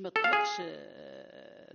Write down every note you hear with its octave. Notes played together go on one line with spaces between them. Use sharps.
A4
F5
G#4